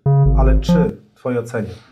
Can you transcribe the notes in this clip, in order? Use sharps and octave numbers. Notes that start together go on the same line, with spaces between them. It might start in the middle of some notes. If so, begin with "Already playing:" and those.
C#3
G#1
F3